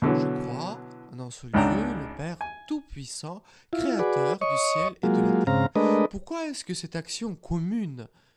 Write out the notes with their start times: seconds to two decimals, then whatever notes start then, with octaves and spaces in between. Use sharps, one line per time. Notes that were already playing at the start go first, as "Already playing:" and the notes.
0.02 B2 D3 E3 F#3
1.54 G#1 C#2 G#2 D4 G5 A#5
2.41 G#5
3.73 E4 F4
3.99 F#4 G#4 B4 D5
4.41 C#5 D#5 C#6
5.03 F#3 G#3 A#3 F4
5.47 G#2 C#3 C4 F5 A#5
5.76 G#3 A3 D4 A#4 B4 D#5